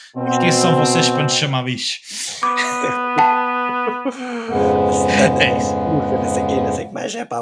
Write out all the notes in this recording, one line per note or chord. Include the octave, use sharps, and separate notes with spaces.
B2 C4
B3 D6
F#5 G5 A5
F2 G#2 C#3 G#3 B3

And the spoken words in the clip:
quem são vocês para nos chamar bicho? A standard, É é curva, não sei quê, não sei o que mais. É pá,